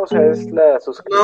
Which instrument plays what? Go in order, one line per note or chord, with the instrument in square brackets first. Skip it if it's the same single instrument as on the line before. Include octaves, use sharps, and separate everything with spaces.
[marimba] A#2 G3 A#3 G#4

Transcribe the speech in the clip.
O sea, es la suscripción.